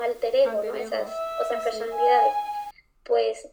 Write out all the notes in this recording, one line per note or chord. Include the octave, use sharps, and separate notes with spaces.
E5
G#5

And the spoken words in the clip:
alter ego, esas otras personalidades, pues